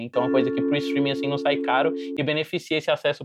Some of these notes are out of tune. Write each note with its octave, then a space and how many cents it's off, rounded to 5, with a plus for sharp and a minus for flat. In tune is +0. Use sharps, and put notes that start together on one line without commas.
C#4 +0 F4 +0 A4 +0